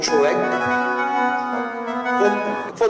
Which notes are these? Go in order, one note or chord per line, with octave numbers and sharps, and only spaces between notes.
B3 G#5
B3
F#4 F#5
E5
B3 G#5
F#5
C#4
C#4 F#5
B3 F#5
B3
A#3
A#3
B3 E5
B3 F#5
G#3 G#5
G#3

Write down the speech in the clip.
човек. Какво, какво